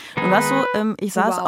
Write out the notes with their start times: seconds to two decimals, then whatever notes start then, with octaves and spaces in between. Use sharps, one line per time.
0.17 D#3 G#3 B3 D#4 G#4 B4